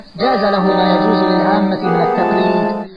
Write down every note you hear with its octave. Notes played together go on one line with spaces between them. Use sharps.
G4 D5 D#5
F#3 G3 D#4 D5
A#3 B3 G4 G#4 F#5
F3 G#3 A3 A5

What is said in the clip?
جاز له ما يجوز للعامة من التقليد